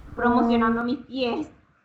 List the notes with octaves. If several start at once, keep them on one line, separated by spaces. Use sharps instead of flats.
A#3